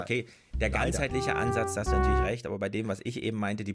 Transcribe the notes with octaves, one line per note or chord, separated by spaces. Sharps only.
C2
D#2 G4
F#2 C#4
C2 F#4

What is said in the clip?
Okay, der Leider. ganzheitliche Ansatz, da hast du natürlich recht, aber bei dem, was ich eben meinte, die